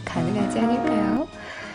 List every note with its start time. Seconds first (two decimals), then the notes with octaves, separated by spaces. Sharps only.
0.16 B2
0.38 B1
0.61 A#3
0.84 D#4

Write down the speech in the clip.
가능하지 않을까요?